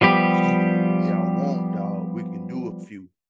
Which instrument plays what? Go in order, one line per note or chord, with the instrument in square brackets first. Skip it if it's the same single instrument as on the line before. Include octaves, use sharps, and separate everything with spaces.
[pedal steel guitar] F3 G3 B3 G4